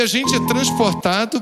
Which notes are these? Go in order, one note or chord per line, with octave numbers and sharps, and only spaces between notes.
E2 B2 G#3 A#5 C6
A5 B5
G#5 A#5